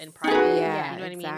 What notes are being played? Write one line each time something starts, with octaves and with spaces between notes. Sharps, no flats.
D#4 F#4 G#4 B4